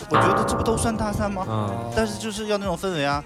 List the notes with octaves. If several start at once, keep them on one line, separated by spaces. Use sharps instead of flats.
B1 A2 C3 D#3 G3 G#3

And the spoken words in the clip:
我觉得这不都算搭讪吗？啊但是就是要那种氛围啊。